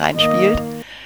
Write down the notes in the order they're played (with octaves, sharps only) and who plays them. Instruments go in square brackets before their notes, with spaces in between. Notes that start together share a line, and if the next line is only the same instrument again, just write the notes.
[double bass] D#3 A#3 [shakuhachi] D#5